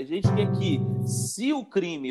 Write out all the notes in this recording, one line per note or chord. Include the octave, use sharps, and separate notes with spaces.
A2 C3 F#3 G3